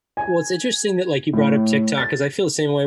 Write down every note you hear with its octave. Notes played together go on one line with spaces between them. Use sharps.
G#5
A2
A6